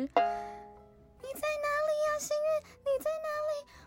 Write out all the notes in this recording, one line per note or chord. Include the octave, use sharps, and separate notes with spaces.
G#3 F5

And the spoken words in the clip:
你在哪里呀，幸运？你在哪里？